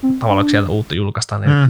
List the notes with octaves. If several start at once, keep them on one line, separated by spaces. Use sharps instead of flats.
C4
D4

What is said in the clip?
tavallaan kun sieltä uutta julkaistaan, niin Mm.